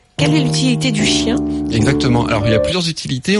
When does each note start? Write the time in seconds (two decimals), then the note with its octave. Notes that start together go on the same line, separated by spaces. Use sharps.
0.18 D#2 D#3 F4
0.99 D2 D3 G4
1.79 D2 D3 A4
2.40 D5
2.50 C5